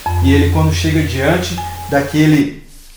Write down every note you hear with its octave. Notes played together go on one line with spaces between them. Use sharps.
F2
G#5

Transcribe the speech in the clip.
E ele quando chega diante daquele